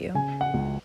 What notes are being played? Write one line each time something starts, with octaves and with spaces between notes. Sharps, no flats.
C#3 G#5
F#5
C#2